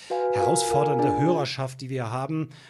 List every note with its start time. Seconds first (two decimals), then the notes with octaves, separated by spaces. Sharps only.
0.10 F#4 B4 F5 G#5
0.39 F4 A#4 F5 G#5
0.69 F4 A#4 F5 G#5
0.99 D4 F4 G#4 D5 G#5
1.29 F4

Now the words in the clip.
herausfordernde Hörerschaft, die wir haben.